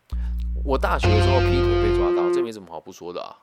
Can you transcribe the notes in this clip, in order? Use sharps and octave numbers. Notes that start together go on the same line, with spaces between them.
A#1
F#2 F4 C5 F5
G1